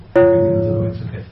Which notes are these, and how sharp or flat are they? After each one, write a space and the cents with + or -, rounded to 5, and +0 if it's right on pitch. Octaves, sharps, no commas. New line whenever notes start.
F4 -20 C#5 +0